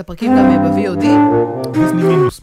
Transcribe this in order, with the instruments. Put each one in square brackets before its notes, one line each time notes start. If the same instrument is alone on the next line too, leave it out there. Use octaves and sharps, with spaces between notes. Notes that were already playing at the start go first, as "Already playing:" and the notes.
[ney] A#3
[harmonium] G2 [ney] C4
[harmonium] G2
[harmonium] A2 [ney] D4
[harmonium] A#2
C3
[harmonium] C3 [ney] D#4
[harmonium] C3 [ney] G4
[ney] F#4